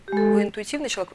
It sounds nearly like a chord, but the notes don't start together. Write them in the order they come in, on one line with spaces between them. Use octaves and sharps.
G4 G#3 A4